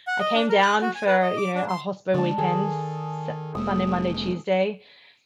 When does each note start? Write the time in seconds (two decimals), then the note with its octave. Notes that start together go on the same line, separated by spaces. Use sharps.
0.07 F#5
0.20 D#5
0.35 D4
0.49 A#4
0.63 F#6
0.82 F#4
0.95 G#5
1.07 B4
1.22 D#5
1.37 D6
1.55 D4
1.68 C6
2.14 D3 G#3 D5 A5
2.38 D#3 G#4 A4
3.55 F1 G#3 A#3 D#6 E6